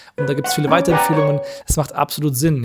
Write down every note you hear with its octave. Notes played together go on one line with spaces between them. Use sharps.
B4
F#5
C#4 D6
F#4 B4 D5 G5 G#5 A#5
C#5 C#6